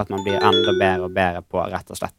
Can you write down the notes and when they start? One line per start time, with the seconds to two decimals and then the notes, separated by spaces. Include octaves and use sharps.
0.18 A5
0.29 F#4
0.41 A4
0.52 F4
0.64 F#4